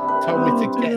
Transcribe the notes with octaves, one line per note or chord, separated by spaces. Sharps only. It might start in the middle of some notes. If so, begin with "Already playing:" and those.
Already playing: C3 D4 E4
B4
G3 C4 C5